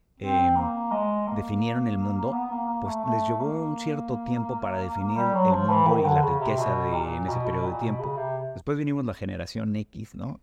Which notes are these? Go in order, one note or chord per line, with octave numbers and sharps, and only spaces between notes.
C4
A#3
G#3
A#3
B3
A#3
A#3
A3
A3
A#3
G3
F#3
F3
E3
D#3
D3
C#3
C3
B2
A#2
B2
B2
A#2
B2
C#3
C3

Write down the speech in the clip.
em, definieron el mundo, pues les llevó un cierto tiempo para definir el mundo y la riqueza de, en ese periodo de tiempo. Después vinimos la generación X, ¿no?